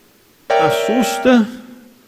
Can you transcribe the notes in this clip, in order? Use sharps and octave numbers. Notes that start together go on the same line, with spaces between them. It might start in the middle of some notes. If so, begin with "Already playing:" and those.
A#4 C#5 D5 E5 G5